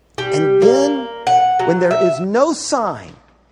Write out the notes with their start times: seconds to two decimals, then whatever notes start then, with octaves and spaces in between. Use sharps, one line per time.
0.18 G3
0.62 A#3
1.27 F#5
1.59 F#3
1.91 E5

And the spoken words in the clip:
And then, when there is no sign